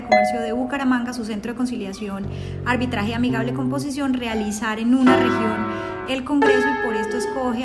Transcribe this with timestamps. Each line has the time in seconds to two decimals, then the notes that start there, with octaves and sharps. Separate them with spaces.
0.12 D#5 F#5
2.24 F#1
3.29 C3
5.06 G#2 F#3 E4
6.42 G#4 A4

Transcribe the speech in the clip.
de Comercio de Bucaramanga, su centro de conciliación, arbitraje y amigable composición, realizar en una región el Congreso y por esto escoge